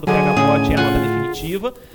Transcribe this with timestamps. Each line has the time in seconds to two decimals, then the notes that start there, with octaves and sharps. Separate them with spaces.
0.07 D3 F#3 G#3 G#5
0.37 A2 C#4 G#4
0.77 F4 F#5 G#5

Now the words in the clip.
do PHBot é a nota definitiva,